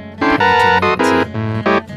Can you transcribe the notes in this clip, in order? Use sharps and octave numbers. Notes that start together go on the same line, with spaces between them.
C#4 D4 E4 A4 G5 C6
A#4 B4 F#5 A5 A#5
F#4 A4 D#5 C6 D#6
C4 E4 G#4 A#4 B4
A2
G3 A3 E4 G4 C#5 D#5